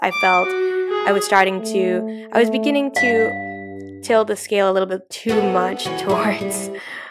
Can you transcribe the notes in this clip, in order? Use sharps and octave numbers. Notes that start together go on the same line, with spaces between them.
D6
F#4
G#4
A3
A3
G2 F5
B3 F#4 A4
E3 C#4 F#4
E4 G#4
G3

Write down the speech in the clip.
I felt I was starting to, I was beginning to tilt the scale a little bit too much towards